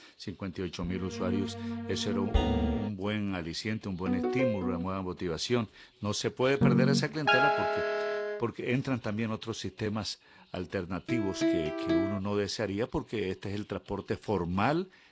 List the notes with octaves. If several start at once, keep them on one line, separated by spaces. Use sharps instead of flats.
G2 A#3
D2 A2 D#3 B3 A#5
B3
F#4
C5
B3
C#3 F#3 A#3
G#3 E5 G#5 F6
E4
E4
G4
E4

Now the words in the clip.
58 mil usuarios, eso era un, buen aliciente, un buen estímulo, una nueva motivación. No se puede perder esa clientela porque, porque entran también otros sistemas alternativos que, que uno no desearía porque este es el transporte formal